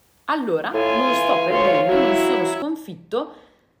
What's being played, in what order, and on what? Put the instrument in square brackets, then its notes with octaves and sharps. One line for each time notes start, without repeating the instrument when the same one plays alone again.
[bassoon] A2 [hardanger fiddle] F4 G#5
[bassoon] E3
[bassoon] D2 [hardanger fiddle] F4 C#5
[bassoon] F#3 [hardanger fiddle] E4 E5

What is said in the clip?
Allora non sto perdendo, non sono sconfitto,